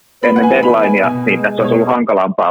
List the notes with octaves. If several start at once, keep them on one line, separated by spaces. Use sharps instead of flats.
B3 B5
F#5
G#5
E3
B5
B3
G#5
B2 G#5
G#3
B2
C#5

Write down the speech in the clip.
ennen deadlinea, niin tässä olisi ollut hankalampaa.